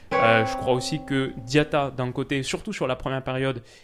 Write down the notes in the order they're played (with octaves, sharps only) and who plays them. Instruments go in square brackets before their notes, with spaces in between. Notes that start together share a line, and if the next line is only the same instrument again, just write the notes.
[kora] C4 B4 C#5